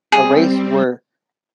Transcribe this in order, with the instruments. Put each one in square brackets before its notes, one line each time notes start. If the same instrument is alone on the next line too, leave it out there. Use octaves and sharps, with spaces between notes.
[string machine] G3 C4 [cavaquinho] G#4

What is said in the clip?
a race where